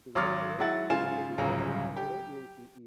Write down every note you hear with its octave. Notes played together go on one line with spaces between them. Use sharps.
G#1 F#3 C6 D6 F6 A6
F#3 G#3 E4 F#5 A6
G#2 C#3 F4 G#5 E7
D1 G1 C#2 C#3 F#3 A#5
G4